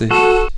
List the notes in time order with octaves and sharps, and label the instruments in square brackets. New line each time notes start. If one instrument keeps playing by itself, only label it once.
[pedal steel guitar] F#4 A4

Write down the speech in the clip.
ich,